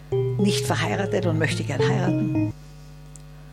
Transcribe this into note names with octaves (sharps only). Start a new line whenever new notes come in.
B2 G4
G#4
A2
F3
A2
F3
C3 A4
F3 D#4
A2 D#4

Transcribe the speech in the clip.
nicht verheiratet und möchte gern heiraten?